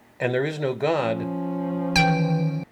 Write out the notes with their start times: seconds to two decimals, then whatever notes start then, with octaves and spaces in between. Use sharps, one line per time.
0.95 F3 C#4
1.96 D#3 E3 G5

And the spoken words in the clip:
and there is no God,